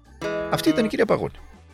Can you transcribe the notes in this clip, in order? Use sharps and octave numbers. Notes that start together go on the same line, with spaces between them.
E3 G#3
D#3